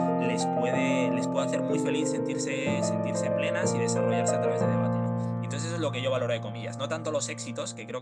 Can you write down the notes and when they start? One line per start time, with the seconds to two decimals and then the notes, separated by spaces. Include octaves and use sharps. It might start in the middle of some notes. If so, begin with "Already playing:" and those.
Already playing: C3 F3 D#5 F5
0.08 A#4
0.24 A#4
0.40 G5
0.57 D#5
0.73 C3 F3 D#5
0.89 D5
1.05 A#4
1.21 D5
1.37 D#5
1.53 C5
1.69 C3 D#3 A4
1.86 A#4
2.02 C5
2.18 A#4
2.34 A#4
2.50 C5
2.66 A2 F3 D5
2.82 D#5
2.99 D5
3.15 C5
3.26 D#5
3.31 D5
3.47 C5
3.63 A#2 F3 A#4
3.79 A#4
3.96 C5
4.12 F5
4.28 D#5
4.44 A#4
4.61 A#2 F3 C5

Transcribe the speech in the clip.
les puede, les puede hacer muy feliz sentirse, sentirse plenas y desarrollarse a través de debate, ¿no? Entonces es lo que yo valoro de comillas no tanto los éxitos, que creo